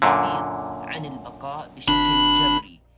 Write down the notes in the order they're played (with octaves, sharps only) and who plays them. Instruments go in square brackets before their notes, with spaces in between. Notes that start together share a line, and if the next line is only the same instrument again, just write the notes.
[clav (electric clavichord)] F#2 A#2 D3
[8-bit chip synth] G#1 D4 [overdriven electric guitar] B5